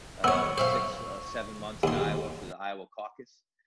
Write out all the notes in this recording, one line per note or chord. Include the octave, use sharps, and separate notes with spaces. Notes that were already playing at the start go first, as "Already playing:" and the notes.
B3 C#5 C#6 E6
C5 E5 F5
D#2 C6